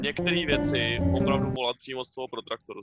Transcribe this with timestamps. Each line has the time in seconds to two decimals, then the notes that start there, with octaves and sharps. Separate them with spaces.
0.18 F3
0.48 G#1 D4
0.98 F2 C#4
1.20 D#1 C3 G3